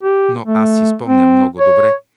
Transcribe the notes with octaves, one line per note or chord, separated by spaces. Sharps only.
G4
A3
C4
C#5